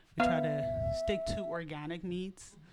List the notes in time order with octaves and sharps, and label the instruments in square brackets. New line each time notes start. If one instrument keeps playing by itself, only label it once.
[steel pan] B3 F5 [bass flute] E5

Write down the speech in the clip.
we try to stick to organic meats.